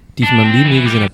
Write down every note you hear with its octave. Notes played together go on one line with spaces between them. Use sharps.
D4
C4
E3
G3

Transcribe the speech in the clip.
die ich in meinem Leben je gesehen habe.